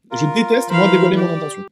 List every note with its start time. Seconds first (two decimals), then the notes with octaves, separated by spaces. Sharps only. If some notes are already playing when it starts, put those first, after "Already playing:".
0.11 F4 A#4
0.69 E3 A#4 C5 F5 B5
1.16 G4 D5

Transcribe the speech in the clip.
Je déteste, moi, dévoiler mon intention.